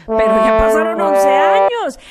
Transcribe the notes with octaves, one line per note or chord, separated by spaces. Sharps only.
A3
G3